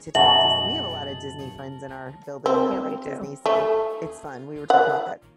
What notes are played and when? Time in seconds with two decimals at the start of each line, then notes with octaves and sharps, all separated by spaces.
0.15 F#2 B2 G#4 E5 A5 F#7
2.46 C4
3.46 A3
4.70 F#5